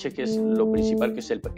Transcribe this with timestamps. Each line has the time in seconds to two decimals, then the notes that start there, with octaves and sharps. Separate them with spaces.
0.20 A3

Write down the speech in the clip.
cheques lo principal que es el,